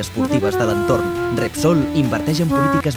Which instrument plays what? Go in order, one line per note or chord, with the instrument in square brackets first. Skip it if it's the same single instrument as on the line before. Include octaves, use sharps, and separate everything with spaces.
[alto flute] C4
D4
G4
F#4
F4
D4
C#4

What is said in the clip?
esportives de l'entorn. Repsol inverteix en polítiques